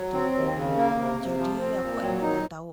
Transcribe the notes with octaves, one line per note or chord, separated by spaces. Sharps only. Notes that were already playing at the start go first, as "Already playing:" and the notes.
Already playing: F#3
C4
D#2
C#3
A#3
C3
C3
F3
C4
A#2
F#3
D#4